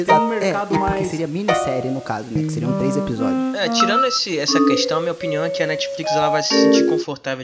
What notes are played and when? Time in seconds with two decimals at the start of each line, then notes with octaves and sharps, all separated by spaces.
0.09 A#4 D#5
0.73 D#3 G#3
1.48 F4 F#4 D5 D#5
2.35 D#3
2.62 G3
3.16 C4
3.61 A#3
3.80 E6
4.48 C#4 D4 A4 D#6
4.66 B4 C5
5.21 C#5
6.03 D#5 G#5
6.50 A3 C#4 G4 A4 A#4 D5
6.75 F4 G#4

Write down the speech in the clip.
Exato. um mercado é, e porque mais seria minissérie no caso, né? Que seriam três episódios. É, tirando esse, essa questão, minha opinião é que a Netflix ela vai se sentir confortável